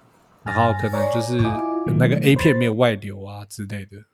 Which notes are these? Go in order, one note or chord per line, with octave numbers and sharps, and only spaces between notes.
G2 G#5 F6 A6 A#6
C#5 D5 G#5 A#5
E4 F4 D#5 G#5 D6
B2 D#3 F#3 G#3 A3
C5 B5 A6